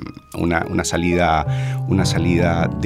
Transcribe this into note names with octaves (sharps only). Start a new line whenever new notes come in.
D#6
G#4
D7
G#5
D5
C3
G1
A3
F#3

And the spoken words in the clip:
una, salida, una salida